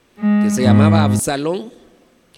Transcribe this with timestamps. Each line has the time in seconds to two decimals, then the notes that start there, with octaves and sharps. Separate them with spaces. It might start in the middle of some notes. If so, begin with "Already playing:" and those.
0.19 G#3
0.61 G#2